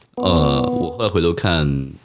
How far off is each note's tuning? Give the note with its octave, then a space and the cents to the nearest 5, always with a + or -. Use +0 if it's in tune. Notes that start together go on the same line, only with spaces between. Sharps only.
B3 -5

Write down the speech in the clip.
呃，我后来回头看，